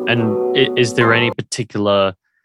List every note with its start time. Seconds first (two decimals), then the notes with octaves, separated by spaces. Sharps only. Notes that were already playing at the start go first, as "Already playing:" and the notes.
Already playing: F#2 D#3 G3 B3
0.17 B2 F#3 A3
1.01 G#2 E3 A3 C6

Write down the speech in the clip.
And is there any particular,